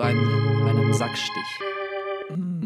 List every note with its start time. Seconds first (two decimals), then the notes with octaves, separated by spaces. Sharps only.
0.03 A2 C#3 G#4 C6
1.00 G#5 C6
1.60 G4 D5